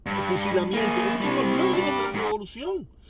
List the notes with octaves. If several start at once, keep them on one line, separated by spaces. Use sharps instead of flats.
G2
A#3 G#4
C3 G3
D4 G4
G#2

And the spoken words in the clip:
fusilamiento. Esos son los logros de la revolución.